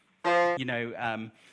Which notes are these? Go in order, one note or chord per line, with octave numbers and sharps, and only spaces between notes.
F3